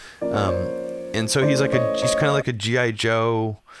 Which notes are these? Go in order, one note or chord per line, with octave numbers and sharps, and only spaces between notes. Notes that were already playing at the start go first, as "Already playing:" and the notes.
F3 A#3 C#4 D5
C#5
C5 D5
E3 A3 C#4 C5 D5
C#5 D#5
C#5 D#5